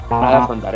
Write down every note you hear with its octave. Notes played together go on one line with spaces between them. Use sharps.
A#2 A#3
B2 B3
B2 B3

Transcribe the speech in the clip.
para afrontar